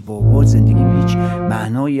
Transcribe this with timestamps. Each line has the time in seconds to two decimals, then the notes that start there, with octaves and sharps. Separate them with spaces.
0.19 A1
0.71 F3